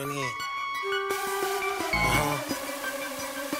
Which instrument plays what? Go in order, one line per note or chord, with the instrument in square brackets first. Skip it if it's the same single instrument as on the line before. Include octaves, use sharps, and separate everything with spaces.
[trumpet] C#6
[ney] G4
[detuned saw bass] A1 [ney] G#5 [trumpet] C6 [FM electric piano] C#7